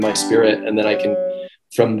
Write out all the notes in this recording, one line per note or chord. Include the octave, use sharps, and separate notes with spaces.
G3 B3 D4
F#3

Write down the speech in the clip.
my spirit. And then I can from